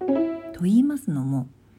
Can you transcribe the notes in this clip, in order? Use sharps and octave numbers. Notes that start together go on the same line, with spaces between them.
F#4
C#4
E4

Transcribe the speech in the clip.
と言いますのも、